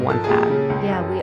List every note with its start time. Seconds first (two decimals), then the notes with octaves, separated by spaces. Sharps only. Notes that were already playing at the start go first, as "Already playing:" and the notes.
Already playing: G#2 A#4
0.09 F3 A4
0.24 G#4
0.29 A#2 G4
0.50 C#3
0.70 C#2
0.90 F#2